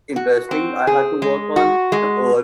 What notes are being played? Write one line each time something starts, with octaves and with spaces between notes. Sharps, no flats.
F#4
C4
G#4
G#3
F#4
G#3